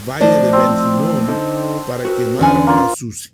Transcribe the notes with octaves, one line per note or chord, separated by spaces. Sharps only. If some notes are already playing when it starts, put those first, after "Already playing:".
A2 F3 D4 C5 D5 D#5
C4
D3 D#4 A4
F#4 A#4 B4
E2 D3 C#4 G#5
A#3 F4